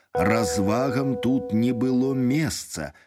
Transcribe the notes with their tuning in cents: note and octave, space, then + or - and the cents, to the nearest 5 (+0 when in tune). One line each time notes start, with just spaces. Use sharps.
B4 +0 F#5 +0